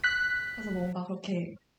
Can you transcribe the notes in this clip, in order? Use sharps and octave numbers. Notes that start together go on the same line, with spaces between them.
F#6 B6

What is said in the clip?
그래서 뭔가 그렇게